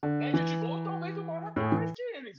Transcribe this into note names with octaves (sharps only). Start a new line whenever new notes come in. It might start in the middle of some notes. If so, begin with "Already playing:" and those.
D3
E3
A2
E3